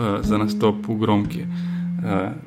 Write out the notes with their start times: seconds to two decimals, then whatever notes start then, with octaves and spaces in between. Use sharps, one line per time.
0.24 G#3
1.24 F3